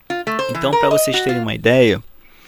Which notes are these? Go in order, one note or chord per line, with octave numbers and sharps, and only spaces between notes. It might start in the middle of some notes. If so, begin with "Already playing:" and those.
F4
A3
C5
E3
A#4
D#5
F#4
F4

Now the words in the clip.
Então, para vocês terem uma ideia,